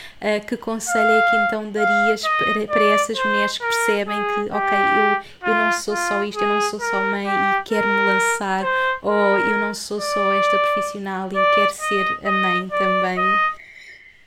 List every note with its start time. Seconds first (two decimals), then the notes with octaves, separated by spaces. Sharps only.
0.89 F5
1.79 F5
2.25 D#5
2.70 D5
3.16 C5
3.62 A#4
4.07 G#4
4.53 G4
5.44 F4
5.89 F4
6.35 G#4
6.81 A#4
7.26 G4
7.72 A#4
8.62 C5
9.08 A#4
9.99 D5
11.35 D5
11.81 D#5
12.26 D#5
12.72 D5
13.18 D#5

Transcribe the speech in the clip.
Uh, que conselho é que então darias para, para essas mulheres que percebem que, ok, eu, eu não sou só isto, eu não sou só mãe e quero me lançar, ou eu não sou só esta profissional e quero ser a mãe também?